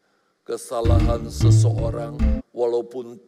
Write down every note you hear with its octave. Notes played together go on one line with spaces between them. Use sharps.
F#1 D#4
D2
A2
D3
A3 C4